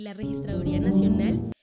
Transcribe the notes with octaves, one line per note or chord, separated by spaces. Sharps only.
C#3
F#1 F3
G1 D4
F#3 G3
A1 E2 A2 A3
A#2